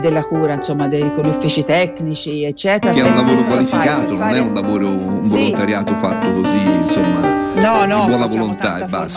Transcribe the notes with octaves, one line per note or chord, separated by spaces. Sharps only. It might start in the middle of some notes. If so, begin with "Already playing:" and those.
Already playing: G4
A4
G4
F#4
F#4
D4
C4
A#3
A3
A#3
C4
D4
D#4
C4
A#3
C4
C4
A#3
G3
A3
A3
A3
A#3
D4
D#4
D#4
D4
D#4
G4
A4
G4
F#4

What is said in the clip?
della cura insomma dei, con gli uffici tecnici eccetera che è un lavoro qualificato non fare... è un lavoro un volontariato sì. fatto così insomma no, no, di buona volontà e basta